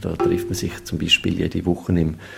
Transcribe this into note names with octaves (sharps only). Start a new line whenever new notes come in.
F4 G4 G5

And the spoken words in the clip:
Da trifft man sich zum Beispiel jede Woche im,